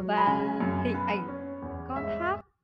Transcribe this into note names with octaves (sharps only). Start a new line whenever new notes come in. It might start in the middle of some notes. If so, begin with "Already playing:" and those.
Already playing: F#3
B5
C#3 G#5
F#2
B3
C#4
E2
G#2 E5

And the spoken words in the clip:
Và hình ảnh con thác